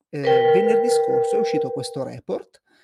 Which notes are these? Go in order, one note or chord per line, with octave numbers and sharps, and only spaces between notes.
A#4 B4 G5